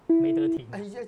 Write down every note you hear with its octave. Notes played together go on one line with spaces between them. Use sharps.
E4